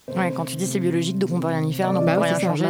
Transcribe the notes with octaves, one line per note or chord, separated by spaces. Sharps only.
C3 A3 C5
C3 A3
C3 A3
C3 A3 D5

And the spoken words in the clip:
Ouais, quand tu dis c'est biologique, donc on peut rien y faire, donc on bah peut rien changer.